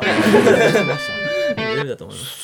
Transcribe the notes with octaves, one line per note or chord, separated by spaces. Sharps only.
A2 G#3
D5
A3